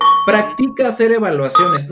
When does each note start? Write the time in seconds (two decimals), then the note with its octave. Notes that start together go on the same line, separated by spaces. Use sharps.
0.01 C#6
1.55 D#6